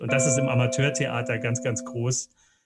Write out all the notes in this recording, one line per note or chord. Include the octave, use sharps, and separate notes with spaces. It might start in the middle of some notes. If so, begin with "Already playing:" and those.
B3 C5 E5 D7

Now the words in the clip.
Und das ist im Amateurtheater ganz, ganz groß